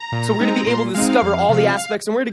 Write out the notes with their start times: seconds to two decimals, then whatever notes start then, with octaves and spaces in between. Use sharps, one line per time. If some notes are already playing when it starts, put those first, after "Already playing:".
Already playing: A#5
0.12 A#2
0.40 G#3 C4 D#4
0.67 A#2 C6
0.94 G#3 C4 D#4 F5
1.09 F5
1.22 F2
1.49 C3 F3
1.77 F5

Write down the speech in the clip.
So we're going to be able to discover all the aspects, and we're going to